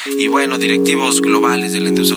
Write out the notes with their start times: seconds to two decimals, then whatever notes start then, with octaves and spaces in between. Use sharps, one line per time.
0.06 C#4 G#4
0.26 C#4 A#4
0.35 G#4
0.45 F#3
0.65 C#4 G#4
0.87 E4
0.96 G#4
1.06 C#4
1.26 E4 G#4
1.47 F#3
1.67 F#3
1.86 C#4 F#4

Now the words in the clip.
Y bueno, directivos globales de la industria